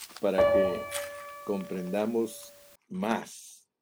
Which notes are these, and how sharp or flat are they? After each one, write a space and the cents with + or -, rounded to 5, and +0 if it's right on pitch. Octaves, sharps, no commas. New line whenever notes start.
D5 -40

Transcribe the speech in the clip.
para que comprendamos más